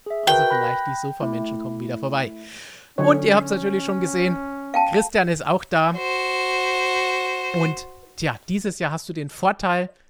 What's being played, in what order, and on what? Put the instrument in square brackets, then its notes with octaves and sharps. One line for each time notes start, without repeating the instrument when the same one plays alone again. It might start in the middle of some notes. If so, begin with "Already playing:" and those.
[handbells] G#4 E5
[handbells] F#4 A#4 B4 [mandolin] G5
[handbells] B5 F#6 A#6
A3 E4
[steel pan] D3 F#3 C#5 [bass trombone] C#4
[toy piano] F5 G5 A5
[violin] F#4 C5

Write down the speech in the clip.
Außer vielleicht die Sofamenschen kommen wieder vorbei. Und ihr habt es natürlich schon gesehen, Christian ist auch da. Und tja, dieses Jahr hast du den Vorteil,